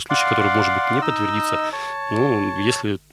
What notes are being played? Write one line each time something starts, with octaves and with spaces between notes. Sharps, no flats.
D5 F5 F#5 C6
D#4 D#5 E6
C#5 A5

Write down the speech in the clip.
случае, который, может быть, не подтвердится. Но если,